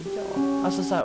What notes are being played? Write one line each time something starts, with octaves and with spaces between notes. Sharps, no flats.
G4
F#4
C#4